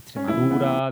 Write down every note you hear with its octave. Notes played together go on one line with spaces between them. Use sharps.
C#4
C#2 C#3 E3 E4
B3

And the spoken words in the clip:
Extremadura,